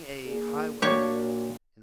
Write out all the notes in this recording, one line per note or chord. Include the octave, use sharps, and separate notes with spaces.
A#3 D4 G#4
A#2 A#3 D4 F#4 G4 C#5